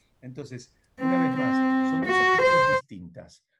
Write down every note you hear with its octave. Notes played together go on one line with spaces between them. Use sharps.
C4
C4
F#4
C5